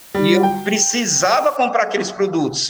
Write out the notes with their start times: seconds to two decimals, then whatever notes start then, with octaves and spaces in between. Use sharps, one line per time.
0.14 G3
0.43 G5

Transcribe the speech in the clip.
E eu precisava comprar aqueles produtos.